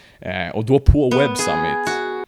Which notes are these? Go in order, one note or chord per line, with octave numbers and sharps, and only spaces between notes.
B3
G#4
F#4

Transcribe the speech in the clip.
Eh, och då på Web Summit